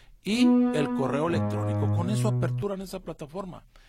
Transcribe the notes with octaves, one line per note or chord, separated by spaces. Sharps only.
B3
G#2
B2